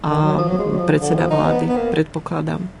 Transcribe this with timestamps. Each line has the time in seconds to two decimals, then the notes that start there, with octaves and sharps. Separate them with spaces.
0.08 D#3
0.23 F#3
0.38 F3
0.48 F#3
0.58 G#3
0.69 F#3
0.79 F3
1.00 D3
1.16 F3
1.30 D#4
1.45 B3
1.69 B3
1.77 A#3